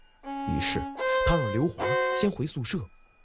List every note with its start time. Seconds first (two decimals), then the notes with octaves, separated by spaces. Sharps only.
0.24 C#4
0.97 C5
1.78 F#4 C5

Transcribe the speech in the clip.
于是他让刘华先回宿舍。